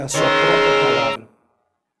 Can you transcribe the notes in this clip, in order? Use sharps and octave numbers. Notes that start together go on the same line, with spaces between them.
D#3 G#3 G#4 C#5 A#5 C6 E6